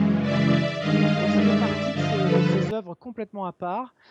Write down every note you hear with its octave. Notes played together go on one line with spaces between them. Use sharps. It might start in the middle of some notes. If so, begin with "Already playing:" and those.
Already playing: F#2 C#3 E3 G#3
D5 E5
G2 D#3 G#3 D#5 F5
D5 E5
G2 D3 F3 D#5 F5
A4 B4